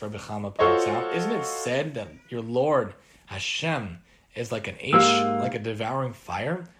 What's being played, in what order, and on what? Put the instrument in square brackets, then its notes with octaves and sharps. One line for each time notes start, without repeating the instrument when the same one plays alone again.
[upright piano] F4 F#4 A4 C5 C#5 D#5
[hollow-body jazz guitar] G#2 A#3 [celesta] G4 E6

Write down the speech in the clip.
Rabbi Chama points out, isn't it said that your Lord Hashem is like an Aish, like a devouring fire?